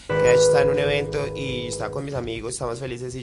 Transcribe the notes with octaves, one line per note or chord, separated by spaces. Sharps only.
G#1 F#4 B4 D5 B5 E7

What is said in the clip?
que de hecho estaba en un evento y estaba con mis amigos, estábamos felices y